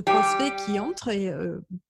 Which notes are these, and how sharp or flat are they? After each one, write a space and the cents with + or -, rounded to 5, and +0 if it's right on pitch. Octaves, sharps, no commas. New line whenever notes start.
G3 +0 G4 +0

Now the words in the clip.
prospects qui entrent et euh,